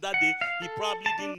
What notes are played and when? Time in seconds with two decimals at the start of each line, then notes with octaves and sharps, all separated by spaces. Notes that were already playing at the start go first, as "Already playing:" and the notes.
0.14 F#5
0.41 F5
0.62 A4
1.06 A5
1.19 D4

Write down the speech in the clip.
that day, he probably didn't